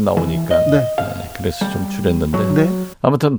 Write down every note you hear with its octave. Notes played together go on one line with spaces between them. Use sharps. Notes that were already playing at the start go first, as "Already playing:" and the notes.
E3
D#5
F5
G3
F#3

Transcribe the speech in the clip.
나오니까. 네. 네. 그래서 좀 줄였는데. 네. 아무튼